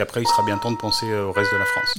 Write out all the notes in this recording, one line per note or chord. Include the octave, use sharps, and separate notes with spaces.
A#5 E6
B4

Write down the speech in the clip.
après il sera bien temps de penser euh, au reste de la France.